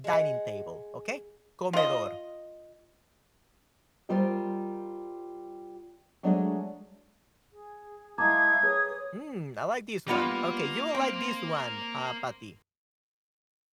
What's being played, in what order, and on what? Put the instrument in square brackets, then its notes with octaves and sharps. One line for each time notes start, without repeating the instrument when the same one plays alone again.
[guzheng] G#3 F#5
[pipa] F4 D#5
[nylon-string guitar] G3 F4 A#4 C5 D#5
F#3 G#3 A3 D4 D5 D#5
[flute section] G#4
[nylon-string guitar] G#3 A5 [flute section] E4 F5 D#6 [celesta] A#5 D6 [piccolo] G#6
[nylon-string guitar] G#4 B4 [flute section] C#5 D#6
[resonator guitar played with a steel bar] G3 B3 F4 [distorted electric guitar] A#3
[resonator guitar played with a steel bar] C4